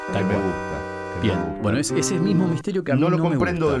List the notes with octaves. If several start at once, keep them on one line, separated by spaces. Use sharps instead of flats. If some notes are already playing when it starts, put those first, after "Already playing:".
Already playing: D#4 G4 B4
F#2
G2
A2
C3 D#4 G4 C5
D#3
B2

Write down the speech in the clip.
Tal que me gusta. Que Bien, me gusta. bueno, es- ese mismo misterio que a mí no no, lo me comprendo gusta.